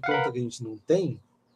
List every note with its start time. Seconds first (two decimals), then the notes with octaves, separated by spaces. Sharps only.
0.03 F5
0.06 F#5
0.09 B4
0.11 B5
0.14 A#4